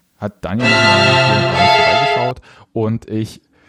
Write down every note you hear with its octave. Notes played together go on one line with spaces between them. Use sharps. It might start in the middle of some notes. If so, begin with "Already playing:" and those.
C3 F3 E5 A5 F6
G#4 A4 E5 F5